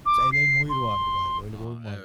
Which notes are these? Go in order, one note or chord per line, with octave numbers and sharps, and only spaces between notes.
D6
C7
C6